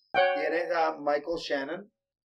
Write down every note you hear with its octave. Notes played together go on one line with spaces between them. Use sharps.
C#5 F#5 G5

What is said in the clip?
tienes a Michael Shannon,